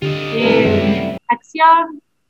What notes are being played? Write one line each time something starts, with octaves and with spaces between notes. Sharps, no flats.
D3 F4 G4 D#5
C3 E3 C4 D4 E4 G4 A#4 B4
F#2 D#3 G3 A3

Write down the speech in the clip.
eh, acción.